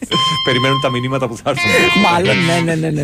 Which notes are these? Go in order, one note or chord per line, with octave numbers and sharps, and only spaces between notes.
C6
F4
C3